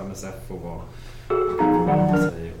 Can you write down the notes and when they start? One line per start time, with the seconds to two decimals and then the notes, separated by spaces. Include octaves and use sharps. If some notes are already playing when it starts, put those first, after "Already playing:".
1.30 F#4 G#4 A4
1.59 F3 B3 D#4 G#4 A#5
1.86 D#3 F3 F#3 D5 F#5
2.09 D4 A#4